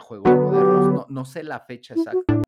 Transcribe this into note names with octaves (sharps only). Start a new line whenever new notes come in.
D3 F#3 B3 F#4
G4
E4
F#4
A2 D4